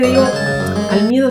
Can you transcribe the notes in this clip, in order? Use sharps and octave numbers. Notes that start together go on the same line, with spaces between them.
F#2 D#5
F#5
G#3
G#5
C#3 A5
C#3
F#2
G#3
A3